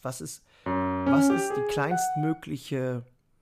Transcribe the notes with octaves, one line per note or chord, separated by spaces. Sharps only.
F#2
C#4
G4
G#4
F#5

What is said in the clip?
Was ist, was ist die kleinstmögliche